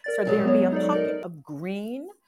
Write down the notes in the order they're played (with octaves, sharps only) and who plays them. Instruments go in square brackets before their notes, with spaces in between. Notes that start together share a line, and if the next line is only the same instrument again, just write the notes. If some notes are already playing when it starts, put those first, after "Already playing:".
[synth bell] A#4 D5 A6
[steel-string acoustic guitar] F#2 F#3 G#3
[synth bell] B3 C#5
D#4 A4 D5
[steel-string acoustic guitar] D#4 [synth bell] A#4 D5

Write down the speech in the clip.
So there'd be a pocket of green